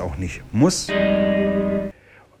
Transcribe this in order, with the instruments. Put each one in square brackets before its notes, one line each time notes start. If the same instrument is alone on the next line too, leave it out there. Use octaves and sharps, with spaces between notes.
[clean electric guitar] F2 G#3 D#4 [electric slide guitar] G3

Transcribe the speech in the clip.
auch nicht muss.